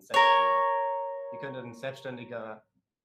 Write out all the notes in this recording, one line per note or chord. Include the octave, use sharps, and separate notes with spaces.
A#4 C#5